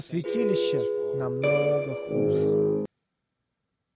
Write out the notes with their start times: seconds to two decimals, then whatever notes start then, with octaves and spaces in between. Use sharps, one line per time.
0.24 F4 G#4 B4
1.44 D5
2.08 G#1